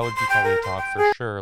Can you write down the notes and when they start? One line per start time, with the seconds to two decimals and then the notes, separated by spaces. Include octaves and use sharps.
0.01 C6
0.16 C6
0.29 G5
0.44 A#4
0.63 C6
0.78 G5
0.97 G#4